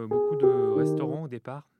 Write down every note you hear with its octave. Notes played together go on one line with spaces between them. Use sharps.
G#4
G4
D#3